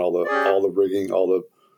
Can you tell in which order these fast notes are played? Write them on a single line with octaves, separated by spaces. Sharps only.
D5 G#4 C#4 G4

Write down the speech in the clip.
All the all the rigging, all the